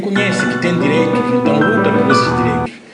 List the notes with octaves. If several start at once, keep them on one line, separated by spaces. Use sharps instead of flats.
B2 F#6 A6
B2
F#6 A6
B2
B2
G3
B3
B3
B3
A2
A2 E6 G6
G3
B3
B2 D6 F#6
E2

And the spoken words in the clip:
conhece que tem direitos, então luta por esses direitos.